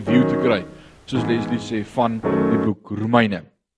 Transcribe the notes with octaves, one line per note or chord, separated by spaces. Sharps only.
D#3 F#3 C#4
G#2 E3 B3
F#2 D#3 F#3 A3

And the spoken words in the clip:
view te kry, soos Leslie sê van die boek Romeine.